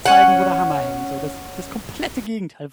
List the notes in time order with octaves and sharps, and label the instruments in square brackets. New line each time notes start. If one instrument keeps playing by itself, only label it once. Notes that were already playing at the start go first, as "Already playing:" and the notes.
[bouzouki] C#4 F#5